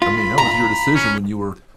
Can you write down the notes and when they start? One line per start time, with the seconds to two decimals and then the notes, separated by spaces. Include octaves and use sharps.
0.02 F4 B5
0.38 A#5
0.95 C#4